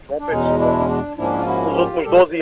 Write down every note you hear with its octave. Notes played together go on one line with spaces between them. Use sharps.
D4
E2 B2 G#3 C#4 D#4
D4 E4
C#4
D4
G#2 F3 A#3 C#4 D4 E4
E4
F4
E4 F#4
F4 G4
A#4
A#2 G3 G4 A4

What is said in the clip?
de João Pessoa. Nos últimos 12